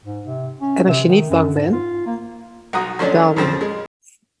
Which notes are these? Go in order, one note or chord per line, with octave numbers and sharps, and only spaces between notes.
G#2
C3
C#4
C3
D#3
F#2
G#2
F4
A#3
B1 F#4 A#5 D#6
F3 F#3 A3 C#4 D4
F2 C#3 F3 C4
G#3